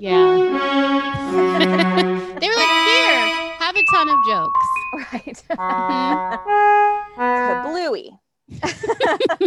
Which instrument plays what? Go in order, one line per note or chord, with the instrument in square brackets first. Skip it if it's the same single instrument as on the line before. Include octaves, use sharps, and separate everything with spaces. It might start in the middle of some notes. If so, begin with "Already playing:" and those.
[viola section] F#4
C#4
F#3
[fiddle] E4 D#6
[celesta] E7
D6
C#6
C6
D#7
[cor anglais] F#3
G#4
B3